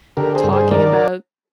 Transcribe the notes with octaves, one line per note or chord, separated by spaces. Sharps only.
D3 G4 A#4
G#4 C5
G2
G#4 C5
D#3 A#4 D5